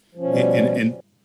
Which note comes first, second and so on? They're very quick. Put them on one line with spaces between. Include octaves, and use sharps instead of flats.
F3 C#4 B2 G3